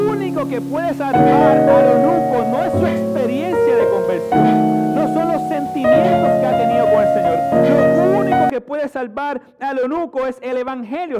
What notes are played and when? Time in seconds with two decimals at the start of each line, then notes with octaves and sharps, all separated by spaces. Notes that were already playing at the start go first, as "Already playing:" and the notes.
Already playing: C#3 F3 C4
1.13 C3 D#3 A#3 C#4 F#5
1.41 D#5
1.67 C#5
2.73 A2 F#3 C4
3.53 A#4
3.80 C5
4.32 D#3 F#3 A3 C4 F#5
5.84 D#5
5.92 C#3 F3 A3 C#4 F5
6.12 F5
6.24 D#5
6.31 F5
6.52 F5
6.71 D#5
6.86 D#5
6.98 F5
7.25 F5
7.52 C#3 F3 A#3 C#4 D#5
7.78 D#5
8.32 F#5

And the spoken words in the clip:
único que puede salvar al eunuco no es su experiencia de conversión, no son los sentimientos que ha tenido con el Señor. Lo único que puede salvar al eunuco es el Evangelio.